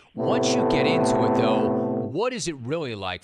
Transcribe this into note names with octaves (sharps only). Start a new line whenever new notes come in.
A2 C3 A3 B3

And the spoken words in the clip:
Once you get into it, though, what is it really like?